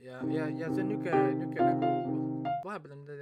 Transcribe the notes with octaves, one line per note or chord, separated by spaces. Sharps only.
C3 D#3
C3 D#3
C3 D#3 G4 G5
C3 D#3 F4 F5
F4 F5
C3 D#3
F5